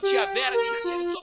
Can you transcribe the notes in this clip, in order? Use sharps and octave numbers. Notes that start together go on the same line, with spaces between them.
G4
A#4
F4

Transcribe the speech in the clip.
tia Vera, que já chega, sou